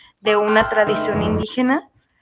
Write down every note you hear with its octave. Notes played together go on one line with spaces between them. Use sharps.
G#5 D6 E6
G5 A5 C6 F6 F#6 G#6
A3 D#4 B4 E5 E7
G1 F2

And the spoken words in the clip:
de una tradición indígena,